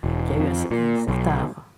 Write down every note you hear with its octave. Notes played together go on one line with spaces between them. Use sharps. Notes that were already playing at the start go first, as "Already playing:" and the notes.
E1
F2
A#2
B1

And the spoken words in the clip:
qui a eu un, certain euh,